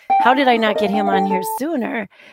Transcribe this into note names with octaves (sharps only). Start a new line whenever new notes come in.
G5
D#4 A5
D#4
D#4
D5
A#4 D#5
F5
D4 G5
F5
A4 G5
A4 A5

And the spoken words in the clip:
how did I not get him on here sooner?